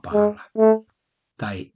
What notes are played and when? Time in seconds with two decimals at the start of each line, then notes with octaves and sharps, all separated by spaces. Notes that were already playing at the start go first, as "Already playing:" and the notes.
0.13 G#3
0.58 A3